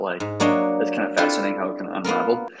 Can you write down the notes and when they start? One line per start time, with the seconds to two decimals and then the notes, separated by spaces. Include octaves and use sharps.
0.20 G#2
0.40 F#3 A#3 D4 C#5 D#5
1.17 C4 D4 E4 F4 G4 A4
2.04 A#3 B3 F4 A#4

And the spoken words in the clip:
like it's kind of fascinating how it kind of unraveled.